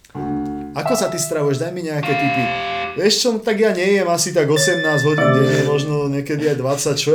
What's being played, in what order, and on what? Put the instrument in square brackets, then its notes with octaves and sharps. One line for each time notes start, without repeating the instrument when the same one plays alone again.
[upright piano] D2
E5
[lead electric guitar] G4 F5
[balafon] C#5 [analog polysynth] A6
[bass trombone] C3 [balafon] A3 [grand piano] D5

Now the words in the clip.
ako sa ty stravuješ, daj mi nejaké typy. Vieš čo, tak ja nejem asi tak 18 hodín denne, možno niekedy aj 20, čo